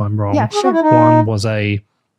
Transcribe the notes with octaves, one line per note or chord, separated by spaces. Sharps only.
G#4
F#4
E4
D#4